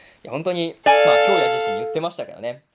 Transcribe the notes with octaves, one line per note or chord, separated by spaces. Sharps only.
A4 D5 F5 G#5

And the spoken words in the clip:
いや、本当に、まあ、京也自身言ってましたけどね。